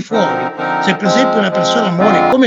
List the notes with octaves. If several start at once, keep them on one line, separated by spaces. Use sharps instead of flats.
D3 F3 C4 D#4 A#4
D3 F3 C4 D#4 A#4
F3 G#3 C4
F3 G#3 C4
F2 D3 G#3 C4 F4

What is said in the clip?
fuori, se per esempio una persona muore, come